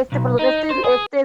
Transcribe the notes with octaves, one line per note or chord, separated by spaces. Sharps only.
B1
D#4
C5
G#4